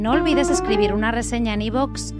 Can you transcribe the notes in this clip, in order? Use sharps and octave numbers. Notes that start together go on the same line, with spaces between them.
F4
F4
F4
F#4
G4
G#4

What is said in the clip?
no olvides escribir una reseña en iVoox